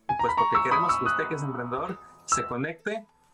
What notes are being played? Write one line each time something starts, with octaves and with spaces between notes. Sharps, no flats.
G#5
A#5
B5
A#5 C#6
C#6 E6
B5 D#6
C#6 E6
D#6 F#6
E6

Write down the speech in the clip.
Pues porque queremos que usted que es emprendedor se conecte